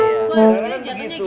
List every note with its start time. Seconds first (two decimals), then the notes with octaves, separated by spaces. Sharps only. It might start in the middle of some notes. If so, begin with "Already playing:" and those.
Already playing: A4
0.36 A3